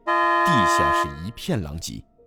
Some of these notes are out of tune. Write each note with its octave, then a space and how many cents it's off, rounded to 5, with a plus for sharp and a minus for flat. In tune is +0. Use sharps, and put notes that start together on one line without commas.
F4 -35 D#5 -15 G#5 +40